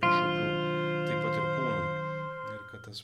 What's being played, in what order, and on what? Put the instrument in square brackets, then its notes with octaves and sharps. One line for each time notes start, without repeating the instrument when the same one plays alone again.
[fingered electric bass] D#3 F#3 D4 [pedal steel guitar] F4 [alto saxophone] C5 [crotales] F6